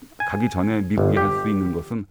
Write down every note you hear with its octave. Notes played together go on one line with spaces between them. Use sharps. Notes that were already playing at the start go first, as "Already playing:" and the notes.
G#5
G1
G4